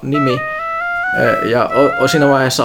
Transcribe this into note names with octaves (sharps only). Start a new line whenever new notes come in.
E5
D5
D#5
E5
F5
F#5
E5
E5
F5
F#5